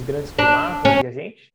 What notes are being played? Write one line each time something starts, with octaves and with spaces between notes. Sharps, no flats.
D4
C#4